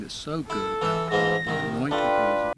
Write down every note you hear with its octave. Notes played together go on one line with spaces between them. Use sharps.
E4 A4
E3 E5
G#2 E3 F3 A#6
C2 D#3
A3 D4 F4 G4 B4